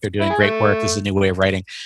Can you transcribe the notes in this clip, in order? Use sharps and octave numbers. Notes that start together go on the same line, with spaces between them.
E4
G#4
A3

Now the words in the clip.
They're doing great work. This is a new way of writing.